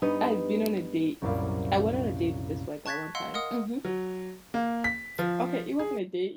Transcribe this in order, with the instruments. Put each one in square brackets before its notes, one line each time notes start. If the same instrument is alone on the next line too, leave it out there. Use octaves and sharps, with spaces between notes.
[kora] G2 B3 D#4
[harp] C2 F#2 A#2 E4 D5 F5
[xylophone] A5 C#6 F#6 G#6 A6 B6
D#5 F5 F#5 C6 E6
A#4 D#5 F5 F#5 D#6
[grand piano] F#3
A#3
B6
F3
G#4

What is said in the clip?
I've been on a date. I went on a date with this white guy one time. mm-hmm. Okay, it wasn't a date.